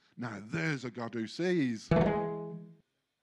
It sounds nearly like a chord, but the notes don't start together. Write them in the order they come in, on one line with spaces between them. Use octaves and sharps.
E3 A3 F#3 G#3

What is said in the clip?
Now, there's a God who sees.